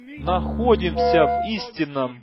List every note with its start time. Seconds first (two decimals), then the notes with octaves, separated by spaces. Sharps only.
0.20 D2
0.97 B4 F5